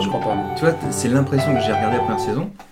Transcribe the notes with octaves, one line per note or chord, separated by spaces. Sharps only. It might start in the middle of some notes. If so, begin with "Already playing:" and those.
Already playing: F#2 D3 G3 A5
G5
F#2 D3 G3 F#5
G2 D3 G3
G2 D3 G3 E5
F#5
G5
A2 F#3 A5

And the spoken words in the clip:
Je non. crois pas. non. tu vois c'est l'impression que j'ai regardé la première saison